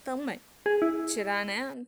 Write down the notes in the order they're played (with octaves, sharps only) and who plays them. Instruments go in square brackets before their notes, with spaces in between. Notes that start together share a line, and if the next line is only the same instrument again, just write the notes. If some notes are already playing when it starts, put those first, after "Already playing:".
[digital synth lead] G#4
E4